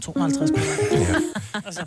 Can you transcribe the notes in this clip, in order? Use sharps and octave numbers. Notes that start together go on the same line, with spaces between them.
C#4
D#4
G4
G#4
F4
D#4